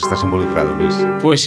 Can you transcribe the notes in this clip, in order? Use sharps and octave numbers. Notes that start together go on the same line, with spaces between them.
G3 C6
C#3
G3
G3
G3
G3